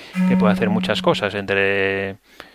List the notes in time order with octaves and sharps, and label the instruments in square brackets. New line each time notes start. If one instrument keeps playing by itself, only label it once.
[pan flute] F#3